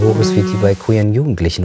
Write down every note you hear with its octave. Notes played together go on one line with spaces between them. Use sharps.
F#4
G3
D#3
F#3